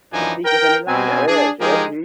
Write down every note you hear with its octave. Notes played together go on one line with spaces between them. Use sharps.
F#2 E3 F3 D4 D#4 G#5
A#4 G5
B2 C4 G#5
D4 G#4
F3 G#3 D#4 G4 G#4 A#4